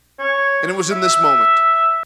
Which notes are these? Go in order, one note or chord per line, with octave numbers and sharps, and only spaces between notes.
C#5
E5